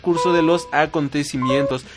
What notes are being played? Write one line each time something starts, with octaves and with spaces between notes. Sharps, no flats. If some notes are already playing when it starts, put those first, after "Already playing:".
B4 B5
C6
C#5 C#6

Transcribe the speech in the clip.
curso de los acontecimientos.